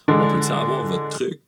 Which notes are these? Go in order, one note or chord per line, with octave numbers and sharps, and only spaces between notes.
D3 G#3 D4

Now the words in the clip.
on peut-tu avoir votre truc?